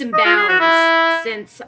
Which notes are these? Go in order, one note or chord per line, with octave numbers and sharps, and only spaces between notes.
D#5
F4
G#4
F#4
E4